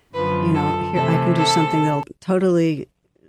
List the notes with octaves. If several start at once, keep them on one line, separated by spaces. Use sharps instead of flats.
F#2 D3 F3 B4
A4
C3 E3 A3 A4
A4